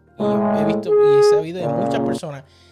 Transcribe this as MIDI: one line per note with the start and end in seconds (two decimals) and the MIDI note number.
0.20 0.80 45
0.20 0.80 56
0.88 1.36 68
1.60 2.14 46
1.60 2.14 49